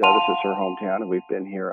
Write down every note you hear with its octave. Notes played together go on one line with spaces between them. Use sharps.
F5 F#5 A5 C6 D#7 F7